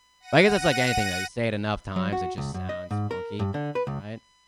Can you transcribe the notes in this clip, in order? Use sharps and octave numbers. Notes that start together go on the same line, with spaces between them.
F#5 A#6 D#7
F#3
F#4
C#2
F#2
D#5
G#2
A#4
G2
D3
B4
C#2